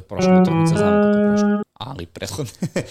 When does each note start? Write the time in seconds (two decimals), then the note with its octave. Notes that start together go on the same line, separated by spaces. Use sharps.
0.19 F#3
0.47 E3
0.75 G#3